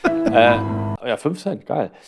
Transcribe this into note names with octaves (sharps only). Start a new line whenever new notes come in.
E3 E5
G#2
G#1 B5
G#1